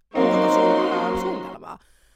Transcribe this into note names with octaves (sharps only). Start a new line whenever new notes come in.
F#3 A#3 C4 C#4 D#4 F#4 C6